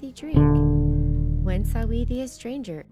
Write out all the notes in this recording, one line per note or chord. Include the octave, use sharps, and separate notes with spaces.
D#1 D3